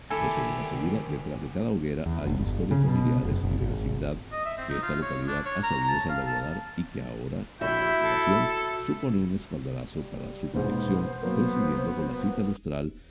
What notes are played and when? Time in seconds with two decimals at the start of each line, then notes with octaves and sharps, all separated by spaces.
0.10 D2 D#3 E4 G4 A4 G#5
2.06 E2
2.26 E1
2.39 G1
2.71 C#3
2.88 B2
3.24 F#1
3.43 F#1
3.61 G#1
4.32 D#5
4.45 E5
4.58 C4
4.69 D#4
4.83 F4
5.02 C#5
5.27 D4
5.45 C#5
5.63 A#5
5.88 A5
6.09 F5
6.26 A5
7.61 E4 F#4 E5 G5
8.04 A4
9.92 G3
10.54 E1 G#2 B3 C5
11.22 F#3 A#3 B3 A#4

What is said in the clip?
pues según asegura, detrás de cada hoguera hay historias familiares y de vecindad que esta localidad ha sabido salvaguardar y que ahora, con la declaración, supone un espaldarazo para su proyección, coincidiendo con la cita lustral